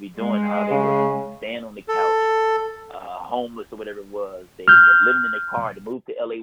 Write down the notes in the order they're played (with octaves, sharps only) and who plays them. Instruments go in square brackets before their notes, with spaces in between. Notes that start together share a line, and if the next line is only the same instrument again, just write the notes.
[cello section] G#3
[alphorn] C#3
[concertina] A4
[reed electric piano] F6 G6